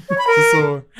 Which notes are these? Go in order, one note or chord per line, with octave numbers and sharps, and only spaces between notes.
C#5
B5
A#4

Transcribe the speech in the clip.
Es ist so.